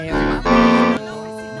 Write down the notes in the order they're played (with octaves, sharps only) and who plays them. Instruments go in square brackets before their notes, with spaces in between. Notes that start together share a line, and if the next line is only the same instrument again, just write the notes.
[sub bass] D1 [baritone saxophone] D2
[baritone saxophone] F2 [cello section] A#3 B3 G4